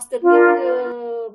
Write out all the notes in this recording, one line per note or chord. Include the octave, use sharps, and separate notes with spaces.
D4 F4 A#4